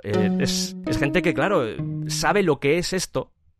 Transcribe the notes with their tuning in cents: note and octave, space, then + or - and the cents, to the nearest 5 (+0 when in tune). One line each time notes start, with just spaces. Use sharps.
F#3 -5
D#4 +15
D#3 -25